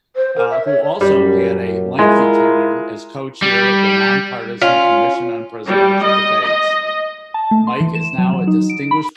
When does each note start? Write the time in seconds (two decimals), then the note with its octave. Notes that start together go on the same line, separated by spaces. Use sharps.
0.16 C5
0.36 A#4
0.51 E5
0.65 C#5
1.01 F#2 G3
1.99 G#3 E4 F4 A#4
3.42 G3
4.61 C#4 F4
5.67 G3
6.03 D#5
6.42 D#5
7.34 A5
7.51 A3
7.67 C6
7.81 E3
7.95 E7
8.18 F#3
8.33 F#3
8.47 D#4
8.70 D7
8.91 B5